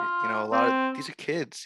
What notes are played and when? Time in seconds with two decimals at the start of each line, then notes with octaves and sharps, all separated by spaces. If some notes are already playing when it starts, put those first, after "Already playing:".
Already playing: F4
0.52 C4